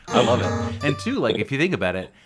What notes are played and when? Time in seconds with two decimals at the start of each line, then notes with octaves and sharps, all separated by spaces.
0.08 F3 A#3 C#4
0.27 G2 F#6
0.42 F2 A#2 G#3
0.81 D5